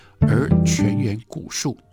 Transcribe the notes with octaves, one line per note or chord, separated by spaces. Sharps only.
F2 D3 A3
F2 E3 G3
A2 G3 D4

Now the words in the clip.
而全园古树